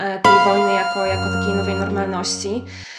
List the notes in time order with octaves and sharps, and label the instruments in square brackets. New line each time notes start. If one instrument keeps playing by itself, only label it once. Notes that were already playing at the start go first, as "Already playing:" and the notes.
[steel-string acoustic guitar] F5 [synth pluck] B5 [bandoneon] F6
[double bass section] F#2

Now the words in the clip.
tej wojny jako, jako takiej nowej normalności.